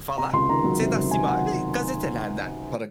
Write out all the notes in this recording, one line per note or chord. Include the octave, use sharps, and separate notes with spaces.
C3 A#5
C#2 C6
D#3 A#5
F#3
C3
C#2
D#3 G#5
F#3 F#5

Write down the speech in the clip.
falan. Sedat Simavi gazetelerden para